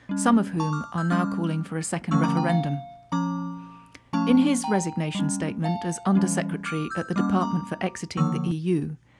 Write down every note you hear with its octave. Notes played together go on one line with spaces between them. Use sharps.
G3 C#4
A5 C#6
D6 F6
E6 G6
G3 C#4 D6 F6
D3 F3 A3 C#4 C#6 E6
A#5 D6
G5 A#5
F5
F3 C#4 A#5 D6
F3 A3 C#4 A5 C#6
G5 A#5
G3 C#4
F5 A5
E3 G3 C#4
D6 F6
E6 G6
G3 A#3 C#4 D6 F6
A#5 D6
D3 F3 A#3 C#6 E6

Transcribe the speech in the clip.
some of whom are now calling for a second referendum. In his resignation statement as Under Secretary at the Department for Exiting the EU,